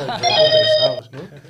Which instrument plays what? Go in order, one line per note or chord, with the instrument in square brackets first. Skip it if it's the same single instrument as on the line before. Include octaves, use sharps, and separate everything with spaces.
[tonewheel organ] F5
G#5
D#5